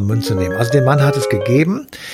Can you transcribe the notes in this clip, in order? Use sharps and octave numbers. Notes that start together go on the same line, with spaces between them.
C#4
A#4
C#5
G#6
D5
E6
G#4
C5
C#5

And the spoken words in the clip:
Münze nehmen. Also den Mann hat es gegeben.